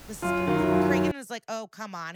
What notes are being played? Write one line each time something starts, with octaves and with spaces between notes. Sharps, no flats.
F#2 F4
D#3 F#3 F4
E4
F#2 F4